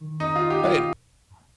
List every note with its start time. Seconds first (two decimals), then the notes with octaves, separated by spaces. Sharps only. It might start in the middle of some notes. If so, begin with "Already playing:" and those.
Already playing: D#3
0.20 D#4
0.36 F4
0.50 G4
0.65 F4